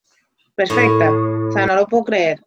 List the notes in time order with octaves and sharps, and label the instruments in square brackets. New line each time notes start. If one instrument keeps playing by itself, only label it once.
[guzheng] A2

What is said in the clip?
Perfecta. O sea, no lo puedo creer.